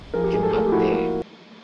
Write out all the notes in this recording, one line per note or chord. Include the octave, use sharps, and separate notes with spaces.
F3 G#4 A#4
G4
G#2 G#4
A4
A3 G#4 A#4
G4
F3 E4 F#4
A#3